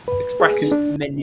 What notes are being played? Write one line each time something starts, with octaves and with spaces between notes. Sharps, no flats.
B4
G#4
D4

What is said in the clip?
express Can- menu.